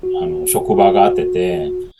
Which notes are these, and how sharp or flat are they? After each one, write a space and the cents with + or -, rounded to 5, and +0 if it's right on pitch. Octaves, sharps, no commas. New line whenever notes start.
F#4 +0
F#4 -25